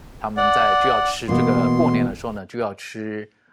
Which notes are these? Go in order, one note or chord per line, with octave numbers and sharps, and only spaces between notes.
D5 F#5
B2 E3 A#3 C6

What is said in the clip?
他们在就要吃这个过年的时候呢，就要吃。